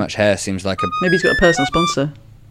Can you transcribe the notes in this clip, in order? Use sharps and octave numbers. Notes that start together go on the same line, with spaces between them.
D#6
D#6
G#6
A6
A#6
F#5
D6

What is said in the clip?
much hair seems like a Maybe he's got a personal sponsor.